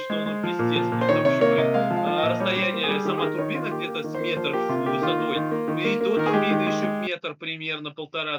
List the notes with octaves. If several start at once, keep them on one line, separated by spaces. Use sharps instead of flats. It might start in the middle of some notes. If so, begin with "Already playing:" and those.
Already playing: C5
G#3
G#3
F3
A#2
F3
A#2
C5
D#3 C#5
C3 C#5
A#3 C#5
C3 D#5
G#3 F5
F3
F5
F3
D#5
A#2
G3 C#5
G3
C5
A#3
G#4
G3
D#3 G4
G#4
D#3 A#4
D#3 C#5
D#3 F4
A#3 G4
A#3
D#3
C5
A#3
F3 C5
A#3 G4
C3 F4
A#3 G4
D#3 F4
A#3
D#3
A#3
D#3
A#3
A#3
D#3 A#4
G#4
G#3 G4
D#3
G#3
G#3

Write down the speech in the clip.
что ну пиздец. Там еще, блин, а, расстояние, сама турбина где-то с метров высотой, и до турбины еще метр примерно, полтора.